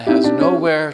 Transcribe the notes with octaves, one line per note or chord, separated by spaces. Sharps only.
C4 D#4 E4 G4
D4
C#4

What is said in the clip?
has nowhere